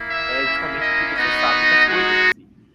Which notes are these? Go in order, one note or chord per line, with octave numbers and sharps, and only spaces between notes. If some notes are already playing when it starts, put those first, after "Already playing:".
Already playing: A#3 E4
E5
A#3 C#4 E4
D#5
B3 D#4 F#4 D#5
G#3 D#4 F#4